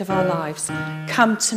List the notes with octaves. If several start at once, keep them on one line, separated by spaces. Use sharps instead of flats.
D#3 F#3
D#3